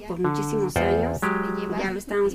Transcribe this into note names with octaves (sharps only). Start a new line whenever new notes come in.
D3
E2 F4 C5 F#5 G5
F#3 G#3 G4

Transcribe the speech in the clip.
por muchísimos años, ya lo estábamos